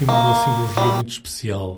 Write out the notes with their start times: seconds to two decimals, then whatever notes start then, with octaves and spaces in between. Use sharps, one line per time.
0.09 A#3
0.77 G3